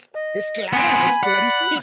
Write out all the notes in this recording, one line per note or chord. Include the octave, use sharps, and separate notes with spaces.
D#5
B3 C4 G#5 B5
D5 F#5